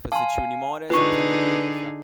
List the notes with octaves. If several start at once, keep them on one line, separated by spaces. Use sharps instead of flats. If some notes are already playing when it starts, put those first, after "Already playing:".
F5 G#5 A5 C6
D3 D#4 F4 G#4 B4 C#6